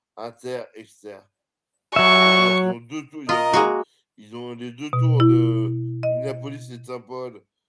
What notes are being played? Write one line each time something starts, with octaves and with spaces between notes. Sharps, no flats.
F#3 E5 C#6
F4 A#4 D#5
G#3 A#3 F#4
B2
E4
D#5